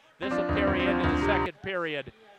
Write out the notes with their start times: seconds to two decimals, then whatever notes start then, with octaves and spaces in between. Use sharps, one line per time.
0.22 C4
0.31 F3 D4
0.49 D2
0.55 C4
0.67 D2
0.79 C4
0.85 F3
1.04 D2
1.21 C3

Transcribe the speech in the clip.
This will carry into the second period.